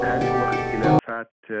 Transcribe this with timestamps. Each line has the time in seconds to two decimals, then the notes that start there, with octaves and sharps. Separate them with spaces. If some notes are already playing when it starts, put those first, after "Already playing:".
Already playing: B2 G3 A#3 C#4
0.21 G4 A4
0.52 G4 A4
0.83 C3 D#3 F#3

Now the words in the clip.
هل هو اختلافات